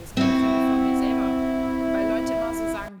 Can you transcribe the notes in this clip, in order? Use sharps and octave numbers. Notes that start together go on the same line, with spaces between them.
C4 E4 F#4